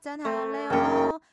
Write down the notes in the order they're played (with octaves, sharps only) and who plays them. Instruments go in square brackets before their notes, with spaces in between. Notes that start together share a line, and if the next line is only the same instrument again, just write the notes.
[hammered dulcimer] A3
[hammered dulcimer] F#2 C#3 [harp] A#3 C#4 [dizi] G5